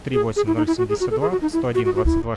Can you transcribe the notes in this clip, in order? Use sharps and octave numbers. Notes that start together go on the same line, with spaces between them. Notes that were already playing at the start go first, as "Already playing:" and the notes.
G#4
G#4
E4
D#4
E4
F#4
G#4
F#4
A4
G#4
F#4
D#4
E4
F#4
F#4
F#4
E4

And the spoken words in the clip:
38072 101 22